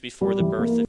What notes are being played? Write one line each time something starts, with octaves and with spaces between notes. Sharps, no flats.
G3
E3
A#3